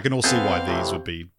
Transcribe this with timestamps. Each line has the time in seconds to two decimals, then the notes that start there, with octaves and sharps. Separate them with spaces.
0.24 F2 B3 C4 G#4 A4 B4 F5 G6
0.68 A2 C3 E3 G4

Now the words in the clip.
can all see why these would be